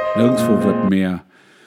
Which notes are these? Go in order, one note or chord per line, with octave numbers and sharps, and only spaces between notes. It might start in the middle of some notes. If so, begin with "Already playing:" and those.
Already playing: C5 D#5
G#3 C4
A#2
G#3 C4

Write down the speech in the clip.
Nirgendwo wird mehr,